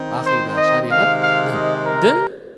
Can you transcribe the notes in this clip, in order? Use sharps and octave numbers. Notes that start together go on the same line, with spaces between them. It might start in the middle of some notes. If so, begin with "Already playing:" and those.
Already playing: D#3 C4
C5
D#5
C3 D#3 G#3 C4 F5
F5
D#5
A#4